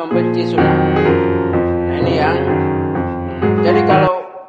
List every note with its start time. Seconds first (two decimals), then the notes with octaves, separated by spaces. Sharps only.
0.11 A#2 F3 G#4
0.58 F2 D#3 F#3
0.96 G#4
1.05 F#2 F3 A#4
1.53 F2 F3
2.00 F2 C#3 F#3 B4
2.24 G#4
2.47 F#2 D#3 F#3
2.95 F2 F3
3.42 G#2 F#3 G#4
3.58 G#4
3.68 F4
3.73 F#4
3.89 D#3 F#3 F#4